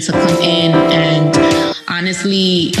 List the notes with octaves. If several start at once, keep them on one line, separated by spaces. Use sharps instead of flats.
D3 F3 G3 C4 E4
E3
D3 G3 C4 E4
D3 G3 C4 E4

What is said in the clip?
to come in and honestly